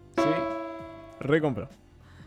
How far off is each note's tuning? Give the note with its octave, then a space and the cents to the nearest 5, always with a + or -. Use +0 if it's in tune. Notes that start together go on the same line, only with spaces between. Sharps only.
E4 +0 C#5 +0 F5 -45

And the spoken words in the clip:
¿Sí? Recompro.